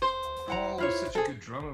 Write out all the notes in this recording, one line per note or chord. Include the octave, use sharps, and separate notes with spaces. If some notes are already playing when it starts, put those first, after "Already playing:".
C5
E4 F#5 A#5
E4 F4 C#5
G#4 A4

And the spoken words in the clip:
Paul was such a good drummer.